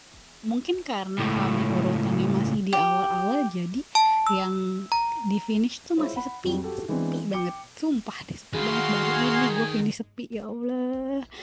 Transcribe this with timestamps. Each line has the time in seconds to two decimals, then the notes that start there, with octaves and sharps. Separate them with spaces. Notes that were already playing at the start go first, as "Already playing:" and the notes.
1.19 C#2 A2
2.73 G4
3.95 A5
4.27 E6
4.92 A#5
5.97 G#3 E4 F4 C5 C#5
6.16 F#5 B5
6.44 F2 F#3 G3
6.64 F#4 G4 A4
6.88 E3 G#3 B3 C4 D4
7.33 G5 D6 C#7 G7
8.54 D#3 F#4 G#4 B4 F5 C6